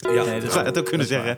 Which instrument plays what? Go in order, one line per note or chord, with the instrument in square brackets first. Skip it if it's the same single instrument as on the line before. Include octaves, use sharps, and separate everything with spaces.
[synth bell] F#4 A#4